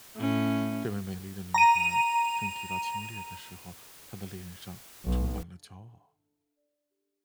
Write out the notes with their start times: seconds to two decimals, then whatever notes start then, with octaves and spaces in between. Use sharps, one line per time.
0.16 A2 C#4
1.54 A#5 D#7
5.05 B1